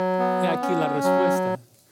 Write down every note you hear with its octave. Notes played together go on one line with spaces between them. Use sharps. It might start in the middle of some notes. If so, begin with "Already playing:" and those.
Already playing: F#3
B3
C#4
F#3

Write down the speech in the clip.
He aquí la respuesta.